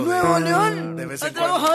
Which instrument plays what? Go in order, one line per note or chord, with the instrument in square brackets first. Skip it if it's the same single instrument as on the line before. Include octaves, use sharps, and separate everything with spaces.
[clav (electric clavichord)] E3